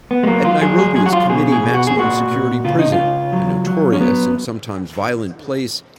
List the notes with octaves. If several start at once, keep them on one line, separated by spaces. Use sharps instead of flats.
B3
G#3
F#3 A#3
F4
F#3 G#4
G#4
F#3 G#4
F#4
F4
B2 G#4
G#4
B2
F#4
G#4
A#2 F#4
A#2
C#3 F4
D#4
F4
C#3
F#3
F#3
C#4
F#3 B3